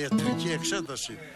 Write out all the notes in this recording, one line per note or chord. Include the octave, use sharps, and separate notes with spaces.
A3
D#3
B3
E3